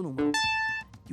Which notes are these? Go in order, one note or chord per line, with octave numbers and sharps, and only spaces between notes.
D3
A5